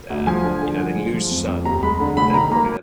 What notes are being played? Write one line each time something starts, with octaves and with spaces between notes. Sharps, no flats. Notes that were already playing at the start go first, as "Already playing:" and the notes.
D2
F3 G#5
D3
D3
F3
G#3
F3
F2
F2
D#2 A#5
G#3 B5
D3
F1 B5
D#3 A#5
A#3 A#5